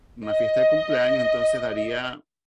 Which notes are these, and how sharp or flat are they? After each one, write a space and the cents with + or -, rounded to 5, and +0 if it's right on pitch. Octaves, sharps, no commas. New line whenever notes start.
D#5 +10